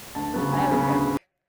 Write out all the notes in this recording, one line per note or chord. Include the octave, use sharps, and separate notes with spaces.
D2 A5
C#3 F#3 B3
D2 G#5
C#3 F#3 B3
D2